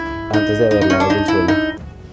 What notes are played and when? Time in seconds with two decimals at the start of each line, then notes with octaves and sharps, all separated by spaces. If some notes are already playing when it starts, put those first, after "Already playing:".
Already playing: E4
0.33 D#4
0.71 D#4
0.81 D#4
0.90 C#4
1.00 D4
1.10 D#4
1.28 E4
1.48 D#4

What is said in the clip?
antes de verla desde el suelo.